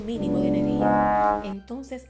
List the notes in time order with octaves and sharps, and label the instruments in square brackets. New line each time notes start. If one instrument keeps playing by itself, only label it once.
[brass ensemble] C#2 B3 D4
[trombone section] G#2